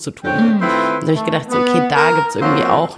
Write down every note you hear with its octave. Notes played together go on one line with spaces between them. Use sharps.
D3 C4 C#5 G5
D#3 A3 C4 E4 F4 B4
A3
B3
A#4
F3 A#3 C4 C#4 F4 F#4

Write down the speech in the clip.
zu tun hat. Mm. Und da habe ich gedacht, so, okay, da gibt's irgendwie auch